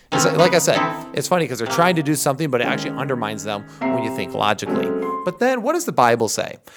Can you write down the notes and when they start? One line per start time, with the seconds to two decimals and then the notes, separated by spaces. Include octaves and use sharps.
0.12 D#3 C4 C#4 F4
0.39 D#4 B4
0.75 C4 D#4 E4 A4
1.66 C3 A#3
2.63 D#3 G#3 C#4
3.81 C3 C4 E5 A#5 C7
4.65 F#3 G#3 A3 C4 C#4
5.02 C6